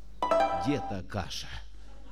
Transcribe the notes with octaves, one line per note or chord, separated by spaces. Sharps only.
B5
E5
G5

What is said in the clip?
Где-то каша.